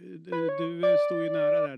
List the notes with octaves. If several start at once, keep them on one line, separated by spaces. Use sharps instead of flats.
B4
C#5
D5